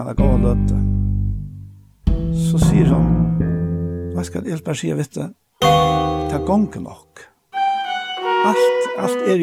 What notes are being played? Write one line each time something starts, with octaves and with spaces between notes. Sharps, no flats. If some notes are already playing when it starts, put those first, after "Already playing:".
G1 G3
E3
G#1 C#3 F#3
A#1 G#2
F2
D#2 D#3 B3 C4 G4 F5 C#6 G7
G5
F#5
F#4 A#4
B4
B3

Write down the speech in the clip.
henne gav løte. Så sier hon, hva skal Elberg si, vet du, ta gongen nok. Allt, allt er